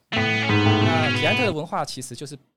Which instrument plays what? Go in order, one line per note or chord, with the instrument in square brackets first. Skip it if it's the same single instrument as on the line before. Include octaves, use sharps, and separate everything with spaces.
[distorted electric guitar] A3
[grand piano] A2 [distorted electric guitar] B3
[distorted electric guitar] C#4
[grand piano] G#2 [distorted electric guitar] B3
[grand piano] A2
[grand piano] B2 [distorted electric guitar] A3
[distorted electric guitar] C#4
B3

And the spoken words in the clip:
嗯哼。那捷安特的文化其实就是